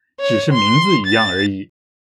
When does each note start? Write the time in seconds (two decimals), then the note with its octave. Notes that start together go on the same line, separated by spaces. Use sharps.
0.20 C#5
0.53 C6
1.06 A6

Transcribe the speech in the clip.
只是名字一样而已。